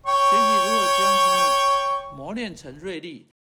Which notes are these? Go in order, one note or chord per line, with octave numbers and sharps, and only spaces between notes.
C#5 G5 C#6